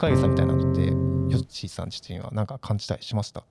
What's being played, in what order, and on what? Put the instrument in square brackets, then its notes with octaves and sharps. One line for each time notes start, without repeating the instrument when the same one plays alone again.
[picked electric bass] F#1 C3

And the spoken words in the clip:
しさみたいなのってヨッシーさん自身はなんか感じたりしました？